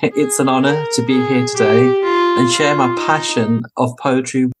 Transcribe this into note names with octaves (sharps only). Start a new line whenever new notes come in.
G#4
A#4
G#4
G4
F4
F4
D#4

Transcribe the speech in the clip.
It's an honour to be here today and share my passion of poetry.